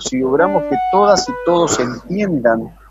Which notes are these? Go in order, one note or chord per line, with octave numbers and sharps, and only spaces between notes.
C#2
D4
F#5
B4
A2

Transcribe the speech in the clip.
si logramos que todas y todos entiendan